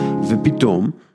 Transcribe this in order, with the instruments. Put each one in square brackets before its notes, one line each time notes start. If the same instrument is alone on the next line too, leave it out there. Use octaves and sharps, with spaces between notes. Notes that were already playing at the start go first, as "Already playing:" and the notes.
Already playing: [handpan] C#3 [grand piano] F3 G#3
[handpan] D#4
D#4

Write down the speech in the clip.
ופתאום